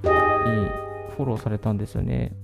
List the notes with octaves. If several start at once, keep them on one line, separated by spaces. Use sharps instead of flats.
G4 G#4 D#5